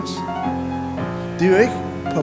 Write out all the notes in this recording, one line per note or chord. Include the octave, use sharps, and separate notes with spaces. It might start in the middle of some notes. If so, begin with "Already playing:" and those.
Already playing: F2 C#3 F#3 C#6
A#5
F5
F#5
F1 F2 C3 G#5
G#5
A#1 A#2 F3
G#5
F#1 F#2 F3 F#5
C#3 F5